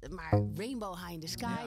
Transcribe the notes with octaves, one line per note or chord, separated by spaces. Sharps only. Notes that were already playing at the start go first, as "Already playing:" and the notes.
G#2
A#2 F#3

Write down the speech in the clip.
Maar Rainbow High in the Sky, Ja.